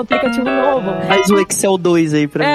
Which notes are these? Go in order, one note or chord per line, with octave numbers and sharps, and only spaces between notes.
F#4 D#5 F5 E6
A#3 F6
G4 B4 C#5 E5
E3 F#3
D#5 F5 B5
B5 D6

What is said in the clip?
aplicativo novo. Faz o Excel 2 aí pra é, mim.